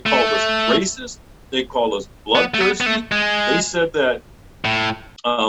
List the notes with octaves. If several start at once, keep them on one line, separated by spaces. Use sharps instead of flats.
A3
B3
A3
B3
B3
A3
G#3
A2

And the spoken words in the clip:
called us racist. They called us bloodthirsty. They said that uh,